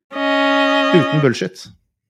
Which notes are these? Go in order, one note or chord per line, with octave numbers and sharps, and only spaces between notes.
C#4 D#5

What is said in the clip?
Uten bullshit.